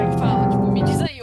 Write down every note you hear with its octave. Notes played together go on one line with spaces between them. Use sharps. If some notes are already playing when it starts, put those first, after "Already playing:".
Already playing: E2 C3 F3 G#3 G#4
C2 B2 G3
G2 D3 F#4